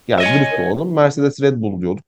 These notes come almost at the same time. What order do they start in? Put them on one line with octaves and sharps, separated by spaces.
E5 D#5 C#5 G#5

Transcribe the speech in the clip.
Yani dürüst olalım. Mercedes Red Bull diyorduk.